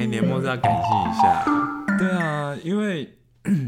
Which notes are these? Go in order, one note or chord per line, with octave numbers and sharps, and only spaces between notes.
F3
A2 F5 A5
A5
G5 A#5
A3
G5 A#5
E6
D4 D6 F6
G3 F6 A6
A6